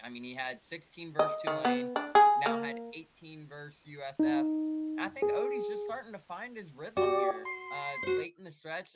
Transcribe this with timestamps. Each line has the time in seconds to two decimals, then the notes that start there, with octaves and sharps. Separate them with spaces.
1.19 D#5
1.47 D#3
1.65 B3
1.96 D4
2.15 G#4
2.46 A#3
4.19 D#4
5.22 G#4
6.97 F#4 G4 D5
7.45 C6
8.03 F#4 C5